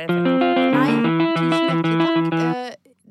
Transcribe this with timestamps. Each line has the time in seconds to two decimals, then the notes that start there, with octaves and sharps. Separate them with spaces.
0.09 F3
0.25 C4
0.41 F4
0.56 C4
0.73 D3
0.88 A#3
1.04 E3
1.20 E4
1.36 E3
1.52 E4
1.68 E3
1.84 E3
2.00 E4
2.16 E3
2.32 E3